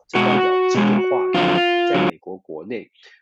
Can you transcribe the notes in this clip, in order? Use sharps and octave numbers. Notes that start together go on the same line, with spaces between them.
B2 G#3 F#4
B2 G#3
F2 D3 F#3 F4
D3 F#3